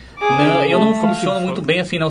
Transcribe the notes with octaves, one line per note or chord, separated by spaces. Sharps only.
G#4 D6
A3
F5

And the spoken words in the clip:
Não, eu não funciono muito bem assim, não.